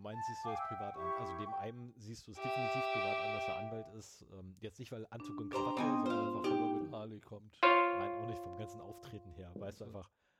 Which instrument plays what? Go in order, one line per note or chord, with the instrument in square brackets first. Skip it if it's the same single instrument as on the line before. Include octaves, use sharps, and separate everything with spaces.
[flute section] A5
F5 G5 G#5 D6
E5 G5 E6
F#5 G5
E4 G4 C#6
G5
[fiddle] G4 E5
[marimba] D4
[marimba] D4 [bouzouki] G4 C5 A#5
[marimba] B3 D4 [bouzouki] C4 D#4 G#5
[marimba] F4 [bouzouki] C5 F5
[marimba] D#4 [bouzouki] G4
[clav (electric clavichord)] F4 C5 C#5 F5